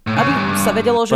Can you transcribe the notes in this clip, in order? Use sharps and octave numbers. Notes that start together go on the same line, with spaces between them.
A2
C#3
E2
G2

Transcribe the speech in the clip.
Aby sa vedelo, že...